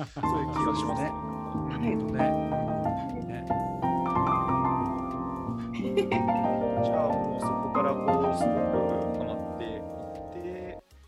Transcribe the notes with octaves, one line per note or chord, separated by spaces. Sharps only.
D#2 A5 C6
D#3 A3 A#5 D6
C6
D#2 G5 A#5
D#3 A3
D#2
D#3 A3
D#2 D#5 G5
D#3 A3 D#5 G5
D#5 G5
C2 F5 A5
C3 F3
C2 F5 A5
C3 F3 G5 A#5
D6
C2 A5 C6
D6
C6 D#6
C3 F3 A#5 D6
A5 C6
C2
C3 F3
A#2
G3 C4
A#2 G5 A#5
F5 A5
G3 C4 D#5 G5
A#4 D5
A#2 D5 F5
D#5 G5
G3 C4 F5 A5
A#2 A#5 D6
G3 C4 C6 D#6
F2 F5 A5
D#5 G5
D#3 A#3 D5 F5
C5 D#5
F2 A#4 D5
D#3 A#3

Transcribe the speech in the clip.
そういう気がしますね。なんか、うん。ね。うん。ね。ありがたい。じゃあもうそこからこうすごくハマっていって